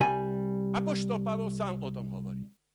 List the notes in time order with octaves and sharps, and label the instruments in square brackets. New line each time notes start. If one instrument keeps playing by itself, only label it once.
[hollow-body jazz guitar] C2 G3 G#5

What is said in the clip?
Apoštol Pavel sám o tom hovorí.